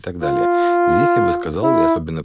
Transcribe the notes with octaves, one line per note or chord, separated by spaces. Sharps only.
F4
E4